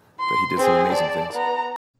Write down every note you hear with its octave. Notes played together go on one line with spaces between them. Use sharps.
C6
C4 G#4
D5 A5
B3 A#5